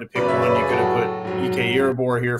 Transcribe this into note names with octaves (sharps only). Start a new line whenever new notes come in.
F#2 C#3 F#3 B4 D5
C#5 E5
B4 D5
G#4 B4
A2 F#3 F#4 A4
G#2 F#3